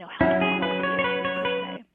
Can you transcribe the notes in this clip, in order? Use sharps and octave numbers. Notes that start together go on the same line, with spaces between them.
F#3 C#4 E4
G#4
B4
C#5
C#5
B4
C#5
B4